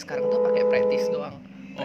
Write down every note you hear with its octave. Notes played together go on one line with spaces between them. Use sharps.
G#3 A4 B4